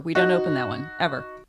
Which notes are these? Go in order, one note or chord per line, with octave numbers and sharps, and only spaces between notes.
D#4 F#4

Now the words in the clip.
We don't open that one ever.